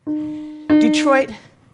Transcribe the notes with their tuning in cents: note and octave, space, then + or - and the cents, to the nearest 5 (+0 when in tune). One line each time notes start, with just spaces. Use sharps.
D#4 -40
D#4 -40